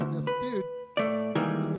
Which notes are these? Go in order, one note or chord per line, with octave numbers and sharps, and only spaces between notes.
D2
B4
A2 A3 D5
D#3 E3 G3 G#3 A#3 G#4